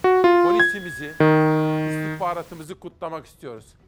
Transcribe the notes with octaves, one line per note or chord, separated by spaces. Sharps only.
F#4
F4
G#6
D#3